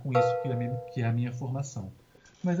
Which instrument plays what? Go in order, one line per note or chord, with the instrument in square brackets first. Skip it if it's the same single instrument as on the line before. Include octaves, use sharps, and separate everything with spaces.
[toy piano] A#4 B4 F5 A5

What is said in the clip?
com isso que é, minha, que é a minha formação. Mas